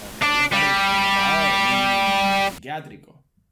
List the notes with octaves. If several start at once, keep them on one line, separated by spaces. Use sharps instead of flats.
D4
G3